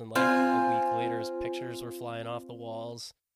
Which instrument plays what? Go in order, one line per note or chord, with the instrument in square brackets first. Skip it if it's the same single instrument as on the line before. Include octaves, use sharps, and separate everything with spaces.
[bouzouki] C4 F4 G#5